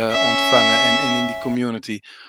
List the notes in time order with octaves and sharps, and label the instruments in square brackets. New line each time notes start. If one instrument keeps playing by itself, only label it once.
[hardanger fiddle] C#4 E5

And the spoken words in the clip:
ontvangen en, en in die community.